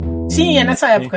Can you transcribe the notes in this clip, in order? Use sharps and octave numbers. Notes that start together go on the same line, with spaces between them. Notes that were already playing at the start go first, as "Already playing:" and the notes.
Already playing: E2
F2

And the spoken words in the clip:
Sim, é nessa época, Sim.